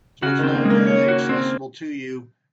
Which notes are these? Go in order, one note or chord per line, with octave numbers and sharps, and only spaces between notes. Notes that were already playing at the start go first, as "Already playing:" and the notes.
C#3 F#4
D#3 C4
A#3
G#3 A#3
C#5
F#4
C4